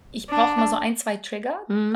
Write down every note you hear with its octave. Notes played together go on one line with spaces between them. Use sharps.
D4